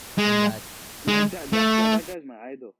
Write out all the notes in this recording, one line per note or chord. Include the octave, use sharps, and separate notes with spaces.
G#3
G#3
A3